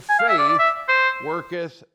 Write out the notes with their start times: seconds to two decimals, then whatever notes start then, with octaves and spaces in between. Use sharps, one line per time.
0.09 G#5
0.19 F5
0.29 E5
0.38 D5
0.49 D5
0.59 E5
0.89 C5